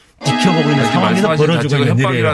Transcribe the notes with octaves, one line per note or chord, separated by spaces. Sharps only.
A#3 B3 D#4 G#4 E5 G#5